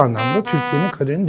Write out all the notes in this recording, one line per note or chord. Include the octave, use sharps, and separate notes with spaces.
C4
B3